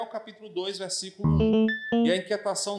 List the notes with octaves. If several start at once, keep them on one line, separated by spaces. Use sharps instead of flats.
D#2
A3
A3
A6
A#3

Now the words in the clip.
o capítulo 2, versículo 1. E a inquietação